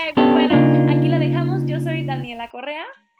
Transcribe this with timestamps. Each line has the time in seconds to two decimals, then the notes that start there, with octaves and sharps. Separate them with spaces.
0.17 B3 C#4 D4 G4 A4
0.50 C#3 A#3 D4 D#4 F4